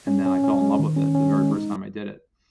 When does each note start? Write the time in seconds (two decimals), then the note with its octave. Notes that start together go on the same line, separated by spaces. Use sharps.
0.07 C#4
0.26 C#4
0.44 C#4
0.61 G#3
0.79 D#3
0.96 C#4
1.15 C#4
1.33 G#3
1.50 D#4